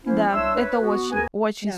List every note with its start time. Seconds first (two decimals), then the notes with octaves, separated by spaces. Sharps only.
0.05 F3 A#3 B3 C#4 E4 C5
0.32 C2 D4 C#5 E5 C6 E6
0.56 B4 C#5
0.81 B3 F#4
1.12 D#2 G#4 A#4 B4 G#5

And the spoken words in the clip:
Да, это очень, очень да.